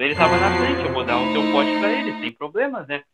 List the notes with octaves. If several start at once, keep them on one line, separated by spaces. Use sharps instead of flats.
F2 B2 F3 F#3 A5 C7
C3
A3 D#4 E4 C5